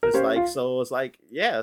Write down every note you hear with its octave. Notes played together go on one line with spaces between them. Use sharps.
A#4
C#4 G4 C5 C#5 F5
F4